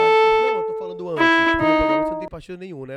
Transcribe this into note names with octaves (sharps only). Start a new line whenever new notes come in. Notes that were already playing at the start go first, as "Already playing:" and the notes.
Already playing: A4
E4
D#4